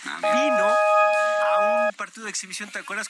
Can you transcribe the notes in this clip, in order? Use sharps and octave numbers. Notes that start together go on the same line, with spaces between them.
D#5 G#5 D#6